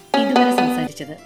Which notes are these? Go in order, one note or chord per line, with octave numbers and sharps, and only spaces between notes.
C#4
B3
B3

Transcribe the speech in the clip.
ഇതുവരെ സംസാരിച്ചത്.